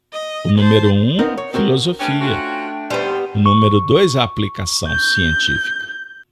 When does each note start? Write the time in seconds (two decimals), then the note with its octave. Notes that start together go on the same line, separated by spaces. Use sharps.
0.13 D#5
0.59 C5 A5
1.19 B3 C4 D#4 A#4 F5
1.37 C#5
1.53 B3 C4 F#4 A#4
1.99 G3 A3 B3 C#4 D4 G5
2.20 F3 C#4 F#4
2.90 D#2 G3 B3 C5
3.46 C#6
4.88 G6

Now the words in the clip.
O número um, filosofia. O número dois, a aplicação científica.